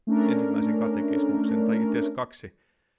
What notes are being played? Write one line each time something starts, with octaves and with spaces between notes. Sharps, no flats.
A3 C#4 D4 A#4